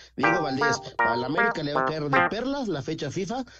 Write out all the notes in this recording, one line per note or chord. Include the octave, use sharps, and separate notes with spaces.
A#2 G4
A#3
A#2 A#4
A#3
C3
F3 C4